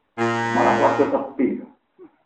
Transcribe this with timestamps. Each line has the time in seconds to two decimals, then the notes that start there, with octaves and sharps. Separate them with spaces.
0.19 A#2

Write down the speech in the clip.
malah suaraku sepi.